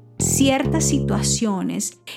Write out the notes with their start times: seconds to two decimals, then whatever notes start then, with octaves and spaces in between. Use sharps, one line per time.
0.20 E1
0.65 C#2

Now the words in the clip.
ciertas situaciones